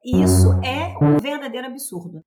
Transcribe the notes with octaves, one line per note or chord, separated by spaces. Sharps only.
F#2
D3